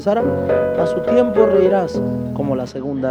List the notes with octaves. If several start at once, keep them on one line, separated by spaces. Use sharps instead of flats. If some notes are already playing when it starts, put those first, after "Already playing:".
F#1 F#2 C#3 B4
B4 D#5
B4 D#5
B4 D#5
G#4 C#5
G#4
B4
B2 G#3 B4